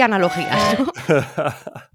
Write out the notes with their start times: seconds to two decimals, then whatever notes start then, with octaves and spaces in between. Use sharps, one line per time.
0.18 D#3 F#5
0.54 G#3 D5 E5 C6